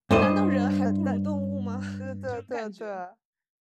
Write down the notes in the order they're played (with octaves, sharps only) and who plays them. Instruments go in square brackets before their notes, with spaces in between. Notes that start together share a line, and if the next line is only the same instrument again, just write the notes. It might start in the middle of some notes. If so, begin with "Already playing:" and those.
[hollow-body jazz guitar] G2 C5 D#5